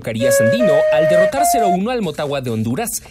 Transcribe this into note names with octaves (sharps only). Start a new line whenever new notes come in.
C#5
D#5
F5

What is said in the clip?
Carías Andino, al derrotar 0-1 al Motagua de Honduras.